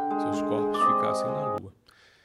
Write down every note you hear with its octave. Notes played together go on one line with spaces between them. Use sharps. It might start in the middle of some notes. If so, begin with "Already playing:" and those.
Already playing: D3 G5
G#3
G#3
G#3
D5
C4 D#5
G#3
G#3